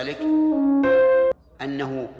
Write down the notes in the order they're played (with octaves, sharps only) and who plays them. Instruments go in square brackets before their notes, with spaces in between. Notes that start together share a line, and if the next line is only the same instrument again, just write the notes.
[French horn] D#4
C#4
[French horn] F4 [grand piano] C5